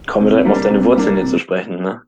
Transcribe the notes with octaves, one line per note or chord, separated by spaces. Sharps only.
C3
G3 A#3 D4
C3
G3 A#3 D4
C3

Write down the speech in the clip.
Kommen wir direkt mal auf deine Wurzeln hier zu sprechen, ne?